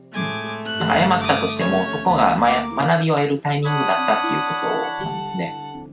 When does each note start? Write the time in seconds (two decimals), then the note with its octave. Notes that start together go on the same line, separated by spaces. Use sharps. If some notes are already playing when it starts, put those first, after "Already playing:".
0.13 A2 G#3 A3 G#5 D6
0.65 G2 F#6
1.20 D6 D#6
1.59 C#4 C#5
2.07 D2 B3
2.45 A#3 D6
3.65 D4 C#5 F#5 A5 B5 D#6